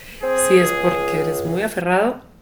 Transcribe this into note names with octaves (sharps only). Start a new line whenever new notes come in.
C4 G#4
C#2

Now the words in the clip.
si es porque eres muy aferrado,